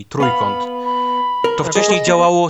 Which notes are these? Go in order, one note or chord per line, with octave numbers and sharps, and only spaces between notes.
B3 F5 B5
B5
A#4
G#4 D#5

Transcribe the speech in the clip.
i trójkąt. To Tak, wcześniej działało